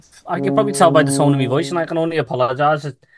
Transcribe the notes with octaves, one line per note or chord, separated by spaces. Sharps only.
C#3
C#3